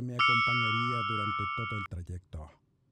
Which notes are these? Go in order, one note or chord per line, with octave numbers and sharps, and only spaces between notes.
D6 E6 F6 C#7